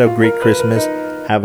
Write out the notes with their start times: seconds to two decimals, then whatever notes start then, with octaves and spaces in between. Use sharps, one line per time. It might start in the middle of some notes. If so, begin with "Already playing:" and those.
0.06 F4
0.24 A#4
0.42 B4
0.59 A#4
0.76 D#4